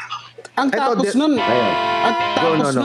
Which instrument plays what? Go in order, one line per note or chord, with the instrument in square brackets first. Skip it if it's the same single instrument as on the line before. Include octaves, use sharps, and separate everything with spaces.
[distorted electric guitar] A3 G4 [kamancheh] F4 B5
[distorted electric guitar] G#3 C5